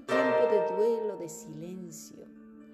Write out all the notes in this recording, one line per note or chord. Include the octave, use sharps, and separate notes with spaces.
G4 A4 A#4 C5 D#5 F#5